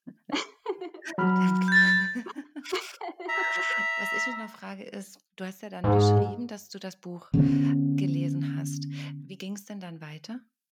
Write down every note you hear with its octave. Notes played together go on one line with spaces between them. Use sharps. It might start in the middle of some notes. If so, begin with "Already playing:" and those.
F#3 B5 F6
G6 A6
E5 A#5
G#2
D3 B3 C#4